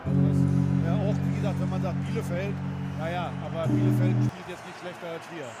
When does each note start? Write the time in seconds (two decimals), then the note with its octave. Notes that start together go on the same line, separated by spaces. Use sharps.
0.04 F#2 C#3 F#3 C#4
3.65 B2 G#3 D4